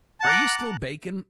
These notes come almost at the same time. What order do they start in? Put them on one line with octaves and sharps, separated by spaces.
A5 F#5 A#5 D6 F#6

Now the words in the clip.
Are you still bacon?